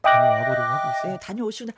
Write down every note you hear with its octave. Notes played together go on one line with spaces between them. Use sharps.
D#5 E5 G5 D6 F#6 A#6